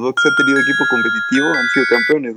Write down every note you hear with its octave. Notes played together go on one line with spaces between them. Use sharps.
F6
F6
G#6
F#6
B6
C#7
B6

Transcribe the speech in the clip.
Bucks han tenido equipo competitivo han sido campeones,